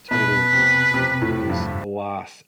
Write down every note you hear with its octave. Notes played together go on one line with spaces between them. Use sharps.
B2 B4
C3
C3
A2
G2